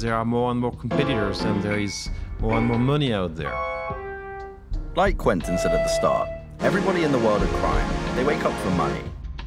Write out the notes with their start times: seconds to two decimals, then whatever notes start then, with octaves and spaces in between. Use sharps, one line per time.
0.91 A2 E3 A3 C4 E4 F4
1.39 A#2 D3 F3 G3
1.71 C#7
2.49 F#1 D3 B4 G5 C#7
3.45 C5 E5 F#5 G#5 C#6
3.90 G4
5.45 E5
6.59 D#3 F3 G#3 A#3 C#4 F4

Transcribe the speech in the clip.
there are more and more competitors and there is more and more money out there. Like Quentin said at the start, everybody in the world of crime, they wake up for money.